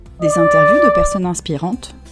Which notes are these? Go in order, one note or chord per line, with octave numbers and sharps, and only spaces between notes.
D5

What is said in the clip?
des interviews de personnes inspirantes,